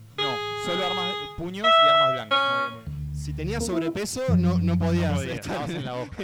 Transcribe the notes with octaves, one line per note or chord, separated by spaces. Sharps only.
G#4
E5
C#4
D2
A#3
E4
F#2 F3 F#3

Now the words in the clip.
No, solo Ah. armas, puños y armas blancas. Muy bien, muy bien. Si tenías sobrepeso, no, no podías No podía, estar estabas en la hoja.